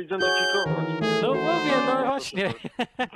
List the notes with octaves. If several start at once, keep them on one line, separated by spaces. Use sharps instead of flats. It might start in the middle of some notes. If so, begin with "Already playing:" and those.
F#4 G#4 C#5 G6
D#3 E3 A#4
A3 G#4
F#4 C5
B3 C#4 D5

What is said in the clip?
identyfikować z tym. No mówię, no to właśnie.